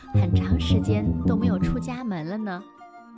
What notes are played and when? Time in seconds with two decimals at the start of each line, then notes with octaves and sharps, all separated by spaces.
0.14 G#2
0.33 F#2
0.51 E2
0.70 F#2
0.88 G#2
1.06 E2
1.25 F#2
1.43 F#2
1.62 E2